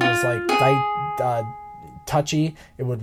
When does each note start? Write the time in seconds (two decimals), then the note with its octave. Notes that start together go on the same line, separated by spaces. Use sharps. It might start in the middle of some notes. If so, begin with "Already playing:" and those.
0.01 F4
0.49 G#4